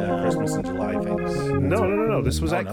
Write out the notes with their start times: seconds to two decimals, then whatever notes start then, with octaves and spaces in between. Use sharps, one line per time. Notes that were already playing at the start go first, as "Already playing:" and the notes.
Already playing: F3
0.11 C4
0.29 D#3
0.46 C4
0.64 C4
0.82 G#3
1.00 F3
1.18 G#4
1.35 C#3
1.53 F#2
1.71 F#4
1.88 D#4
2.07 C#3
2.24 D#2